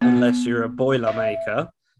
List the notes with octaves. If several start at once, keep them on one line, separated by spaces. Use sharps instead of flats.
B3
E5